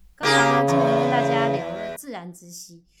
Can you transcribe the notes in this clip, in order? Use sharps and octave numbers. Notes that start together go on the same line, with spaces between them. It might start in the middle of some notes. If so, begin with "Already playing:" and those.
C#3 A#3 G4 G#4
E2